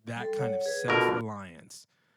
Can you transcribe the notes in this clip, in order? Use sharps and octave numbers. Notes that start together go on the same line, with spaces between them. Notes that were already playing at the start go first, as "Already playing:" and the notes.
G3 A4
C#5 F#5
G#4 B4
B2 D3 F4 A#4